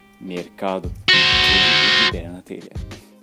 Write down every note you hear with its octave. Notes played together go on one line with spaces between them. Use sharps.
F#4 C5